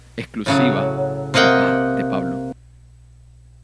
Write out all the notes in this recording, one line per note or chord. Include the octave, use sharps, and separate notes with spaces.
A2 C#3 F#3
C3 A#3 D#5 F#5 G5